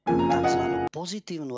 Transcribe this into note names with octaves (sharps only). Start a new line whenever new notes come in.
F#1 F2 F3 A#3 C#4 G#5
A#5
F5 G#5
D#5 F#5